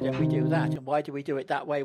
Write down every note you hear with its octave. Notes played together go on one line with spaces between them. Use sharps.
C3
D#3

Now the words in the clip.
don't we do that? And why do we do it that way?